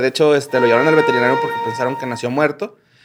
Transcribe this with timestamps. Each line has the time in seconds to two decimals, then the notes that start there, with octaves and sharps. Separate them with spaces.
0.53 A#4 A#5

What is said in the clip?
De hecho, este, lo llevaron al veterinario porque pensaron que nació muerto.